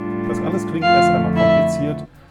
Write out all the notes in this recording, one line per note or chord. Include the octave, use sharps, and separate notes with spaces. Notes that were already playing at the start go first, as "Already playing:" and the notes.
Already playing: A2 G3 D4 F4
F2 D3 F3 A3 F4 F5
E4 E5